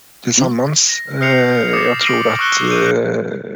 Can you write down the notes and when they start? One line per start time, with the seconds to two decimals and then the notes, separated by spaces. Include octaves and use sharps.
0.89 A#6
1.21 D#6 F6 G6 C7 C#7 F7
1.73 D6 D#6 F6 A6 C#7 E7
2.00 F6 A#6 C7 D7 F#7
2.39 C#6 E6 F#6 C#7 G7
2.69 C#6 D6 G6 D#7